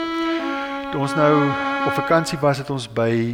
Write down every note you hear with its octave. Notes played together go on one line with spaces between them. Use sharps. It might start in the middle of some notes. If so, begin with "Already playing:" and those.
Already playing: E4
C#4
C#4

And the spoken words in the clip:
Toe ons nou op vakansie was, het ons by